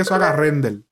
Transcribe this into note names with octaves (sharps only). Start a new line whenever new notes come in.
C5
G#4
D#5